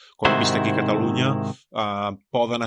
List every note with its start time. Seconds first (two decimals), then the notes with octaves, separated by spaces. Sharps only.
0.25 G#2 C3 D#3 E4 F#4 C5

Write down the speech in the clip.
com hem vist aquí a Catalunya, eh, poden